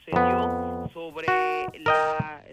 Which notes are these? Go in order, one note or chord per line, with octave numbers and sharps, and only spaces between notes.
F2 B3
F#4
A#4 D#5 G5